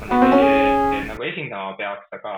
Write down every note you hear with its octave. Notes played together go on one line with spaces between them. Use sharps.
B3 F#4
C4
C#4
G#4